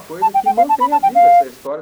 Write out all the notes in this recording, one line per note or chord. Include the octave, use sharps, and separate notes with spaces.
A5
G5
G5
F5
A5
B5
A5
G5
F5